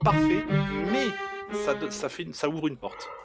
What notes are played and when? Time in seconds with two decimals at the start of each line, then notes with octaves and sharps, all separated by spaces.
0.10 D#4
0.50 G3
0.89 G4
1.50 G#3